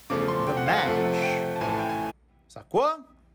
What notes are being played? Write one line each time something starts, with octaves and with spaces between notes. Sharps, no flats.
E2 C#3 F3 A3 D6
C6
G5
F#5
F5
F#5
F2 C3 F3 A3
G5
A5
A1 A2 E3 A3 G#5
A5
G5
G#5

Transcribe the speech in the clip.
the match. Sacou?